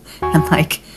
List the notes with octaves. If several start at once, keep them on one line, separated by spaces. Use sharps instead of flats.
D#2 F#4 G#5 C#6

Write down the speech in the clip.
and like